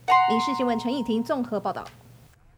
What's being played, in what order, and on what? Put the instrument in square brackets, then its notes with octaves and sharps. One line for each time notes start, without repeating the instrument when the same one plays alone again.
[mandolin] F#5 A#5 C6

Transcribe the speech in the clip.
民事新闻陈以婷综合报道。